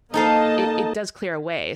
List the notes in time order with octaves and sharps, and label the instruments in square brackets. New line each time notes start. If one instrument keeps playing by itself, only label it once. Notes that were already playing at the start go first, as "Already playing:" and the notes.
[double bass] A#3 [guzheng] D#4 A4 F5 [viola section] D#5 A5